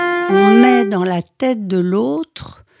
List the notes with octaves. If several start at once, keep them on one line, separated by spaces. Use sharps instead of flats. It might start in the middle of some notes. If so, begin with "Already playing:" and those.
Already playing: F4
G4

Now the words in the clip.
on met dans la tête de l'autre